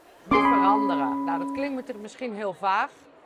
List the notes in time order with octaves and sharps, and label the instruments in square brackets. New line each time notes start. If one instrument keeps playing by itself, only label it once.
[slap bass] C#4 [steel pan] G#4 C6 D6
[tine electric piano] B5